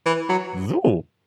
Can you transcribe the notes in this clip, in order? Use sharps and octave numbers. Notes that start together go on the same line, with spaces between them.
E3
F#3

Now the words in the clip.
So.